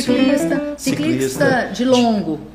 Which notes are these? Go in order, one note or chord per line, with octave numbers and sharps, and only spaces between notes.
B3
C4
D4
F2 E3 E4
E4
D4
E2 B2
E2 D3 F3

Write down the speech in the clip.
Ciclista, ciclista, de longo.